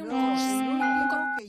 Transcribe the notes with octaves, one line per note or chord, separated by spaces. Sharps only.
C4
G#5 F#6 C7